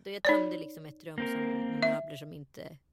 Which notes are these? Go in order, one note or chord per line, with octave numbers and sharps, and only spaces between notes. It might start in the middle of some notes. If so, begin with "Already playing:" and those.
D#4 C#5 D5
A#3 C4 A#4
E5